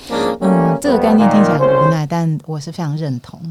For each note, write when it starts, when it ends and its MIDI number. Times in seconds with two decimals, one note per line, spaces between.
0.10 0.30 44
0.10 0.30 53
0.10 0.30 58
0.10 0.30 61
0.10 0.30 62
0.10 0.30 68
0.41 0.74 55
0.41 0.74 57
0.41 0.74 58
0.41 0.74 61
0.85 1.18 41
0.85 1.18 55
0.85 1.18 59
1.18 1.58 46
1.18 1.58 51
1.18 1.58 58
1.59 1.90 36
1.59 1.90 49
1.59 1.90 61
1.59 1.90 72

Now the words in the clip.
嗯，这个概念听起来很无奈，但我是非常认同。